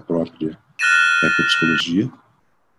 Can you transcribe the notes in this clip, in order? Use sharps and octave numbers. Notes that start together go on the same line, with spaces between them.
F6 F#6 A6 A#6 D#7 E7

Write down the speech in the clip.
própria ecopsicologia.